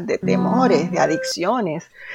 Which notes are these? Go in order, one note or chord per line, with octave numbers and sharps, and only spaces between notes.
D3 F#3 B3
C5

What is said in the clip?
de temores, de adicciones,